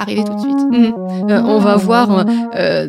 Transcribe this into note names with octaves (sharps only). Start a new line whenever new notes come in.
G#3
C#4
A#3
F#3
G#3
A#3
C#4
A#3
F#3
G#3
A#3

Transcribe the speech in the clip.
arrivé tout de suite. Mhm. Euh, on va voir euh,